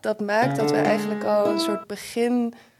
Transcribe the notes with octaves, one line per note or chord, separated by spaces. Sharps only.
C#3
D3
G#3
E4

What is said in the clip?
Dat maakt dat we eigenlijk al een soort begin